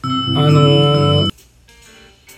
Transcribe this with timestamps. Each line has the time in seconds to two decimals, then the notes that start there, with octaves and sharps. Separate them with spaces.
0.03 C3 E6
0.27 C2
0.49 C2 E6
0.72 E3
0.95 G2 E6